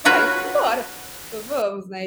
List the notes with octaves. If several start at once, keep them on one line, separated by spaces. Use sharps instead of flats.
F4 F#4 B4 C#5 A#5